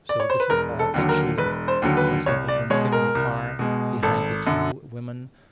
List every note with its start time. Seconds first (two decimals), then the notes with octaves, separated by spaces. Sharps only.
0.09 D5
0.20 C#5
0.30 C5
0.40 B4
0.50 E1 A#4
0.79 A4
0.94 D#2 D3 F#3
1.09 A#4
1.38 E1 B4
1.68 C5
1.82 D#2 D3 F#3
1.97 B4
2.26 C2 C#5
2.48 D5
2.70 B2 G#3 C#5
2.92 A#4
3.15 C2
3.59 B2 G#3
4.03 G#1 A4
4.47 F#2 D3